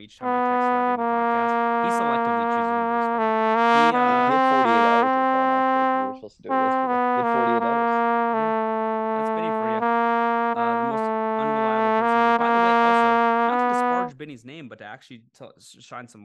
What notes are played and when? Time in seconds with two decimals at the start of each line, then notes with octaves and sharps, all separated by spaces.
0.23 B3
0.97 A#3
3.18 A3
3.56 A#3
3.92 B3
4.29 C4
4.65 A#3
5.03 C4
6.50 C4
6.87 B3
7.23 A#3
7.60 A#3
8.34 A3
9.80 A#3
10.55 A#3
10.91 A3
12.02 A#3
12.39 A#3
13.49 B3